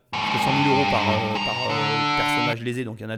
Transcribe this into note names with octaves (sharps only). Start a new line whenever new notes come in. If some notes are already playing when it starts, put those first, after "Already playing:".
D#2 G#2
G2
A#2 A#5
D3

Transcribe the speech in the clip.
Parce que 100 000 euros par, euh, euh, personnage lésé, donc il y en a